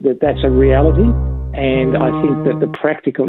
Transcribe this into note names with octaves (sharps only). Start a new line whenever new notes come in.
C2
D#3